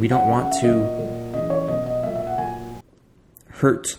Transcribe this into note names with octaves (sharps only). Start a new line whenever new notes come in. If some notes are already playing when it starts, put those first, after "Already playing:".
Already playing: F#3
F#5
C#3 F#3
F#5
E5
A#2 F#3 D#5
A#2 F#3
C#3 E3 D#5
C#5
B2 F#3 D#5
D#5
A#2 F#3 E5
E5
F#5
A#2 F#3 G#5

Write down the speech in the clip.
we don't want to hurt